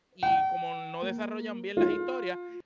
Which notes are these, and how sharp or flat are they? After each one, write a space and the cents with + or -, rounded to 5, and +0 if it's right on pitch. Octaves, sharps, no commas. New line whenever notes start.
G5 -45
A#3 +15
F4 +20